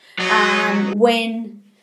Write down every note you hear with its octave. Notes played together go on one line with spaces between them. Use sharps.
F#3 B3 D#4 D#5